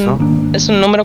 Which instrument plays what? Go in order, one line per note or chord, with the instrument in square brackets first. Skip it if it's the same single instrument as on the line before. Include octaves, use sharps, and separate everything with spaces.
[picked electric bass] G#2 D#3 A#3 D4